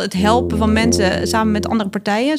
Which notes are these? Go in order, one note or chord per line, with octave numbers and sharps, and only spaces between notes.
F2
E2
F2
F2
F2